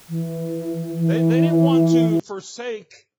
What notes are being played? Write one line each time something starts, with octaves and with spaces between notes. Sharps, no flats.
E3
E3